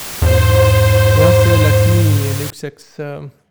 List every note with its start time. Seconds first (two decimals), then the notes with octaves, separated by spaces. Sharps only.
0.22 E2 G#2 C5